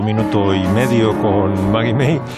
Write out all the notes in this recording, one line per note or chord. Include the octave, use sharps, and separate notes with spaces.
F#2 D#4
F#2
F#2
G#3 C#4
F#2
F3
C#3 D#4
C#3
C#3
C#3 D#4
F2
F2
B2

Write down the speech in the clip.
un minuto y medio con Maggie May.